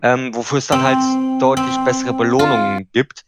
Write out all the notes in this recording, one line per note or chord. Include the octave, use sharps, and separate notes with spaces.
C4
C4
F4